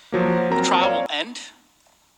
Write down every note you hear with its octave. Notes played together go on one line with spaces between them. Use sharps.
F3 F#3 A#3
C4 A#4 A#5
C#5 D5 F5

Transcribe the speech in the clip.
The trial will end,